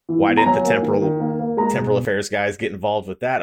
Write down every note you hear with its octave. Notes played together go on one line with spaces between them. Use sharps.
E3
B3
A#5
F#3 G#5
A#3
D#3
D#3
A#3
A#3
G#3 A#5
B2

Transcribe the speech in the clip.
Why didn't the temporal temporal affairs guys get involved with that?